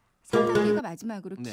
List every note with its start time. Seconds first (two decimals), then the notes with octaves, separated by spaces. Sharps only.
0.33 A#3 F4 G#4 D#5
0.55 G#3